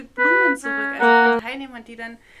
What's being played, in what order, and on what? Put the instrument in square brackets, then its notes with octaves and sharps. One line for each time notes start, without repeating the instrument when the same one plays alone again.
[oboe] B4
C#4
[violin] A#3 A#4 [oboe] F#5